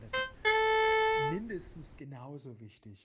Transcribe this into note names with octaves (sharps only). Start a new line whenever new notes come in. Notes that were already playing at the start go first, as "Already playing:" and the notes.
C5
A4